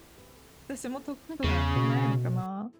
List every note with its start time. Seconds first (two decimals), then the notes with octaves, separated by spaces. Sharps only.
1.44 E2 C#3
1.76 B2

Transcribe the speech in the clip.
私もとなんかないのかな？